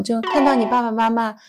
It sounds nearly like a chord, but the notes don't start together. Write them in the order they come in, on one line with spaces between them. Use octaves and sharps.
F#4 B5 A5 E5 G5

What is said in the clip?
就看到你爸爸妈妈